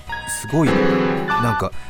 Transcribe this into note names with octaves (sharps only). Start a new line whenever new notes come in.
A#5 G#6
D3 E3 F#3 G3 C4 G#4
A5 D6 F#6 A6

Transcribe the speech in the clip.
すごいなんか